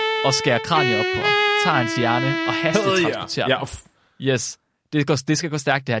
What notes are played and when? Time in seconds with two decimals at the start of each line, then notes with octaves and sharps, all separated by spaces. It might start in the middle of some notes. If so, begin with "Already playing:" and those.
Already playing: A4
0.73 F#4
1.23 G#4
1.74 E4